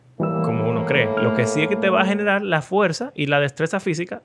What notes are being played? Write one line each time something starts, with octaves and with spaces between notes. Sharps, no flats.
A2 E3 G3 A#3 E6
A3 F6